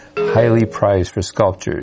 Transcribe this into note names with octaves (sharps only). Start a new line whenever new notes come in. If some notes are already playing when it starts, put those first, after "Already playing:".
E3 G#3 C#4 G#4
A#4
C#5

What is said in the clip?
highly prized for sculptures.